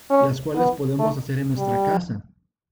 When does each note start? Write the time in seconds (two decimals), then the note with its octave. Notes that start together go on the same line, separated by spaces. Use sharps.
0.10 C#4
0.56 B3
0.99 A3
1.58 G3